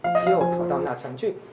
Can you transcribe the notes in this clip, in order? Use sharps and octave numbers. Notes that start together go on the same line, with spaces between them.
F3 F5
D#5
F3 F5
F3 G#5
F4